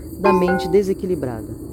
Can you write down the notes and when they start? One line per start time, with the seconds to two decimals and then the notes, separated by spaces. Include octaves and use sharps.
0.25 F#4 A5
0.48 C5 G5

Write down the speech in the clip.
da mente desequilibrada.